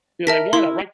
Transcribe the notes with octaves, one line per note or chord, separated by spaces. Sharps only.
A#4 E5 A5 B6
E4 C6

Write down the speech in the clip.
You know, they wanted that right